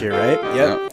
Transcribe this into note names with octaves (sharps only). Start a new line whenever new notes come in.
F2 D3 G3 F4 A4
F2 D3 G3 D#4 G4